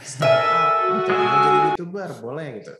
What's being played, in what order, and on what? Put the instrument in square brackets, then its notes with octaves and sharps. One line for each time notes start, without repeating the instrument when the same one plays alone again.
[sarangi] A4 [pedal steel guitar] A#4 G#5 [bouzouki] E5
[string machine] F#4
[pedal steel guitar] G#3 A4 E6 [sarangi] G#5